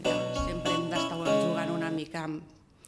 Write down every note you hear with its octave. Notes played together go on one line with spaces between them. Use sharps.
B2 F#3 B3 D4
C#4
D4 F#4
C#4 E4
C#3 G#3 C#4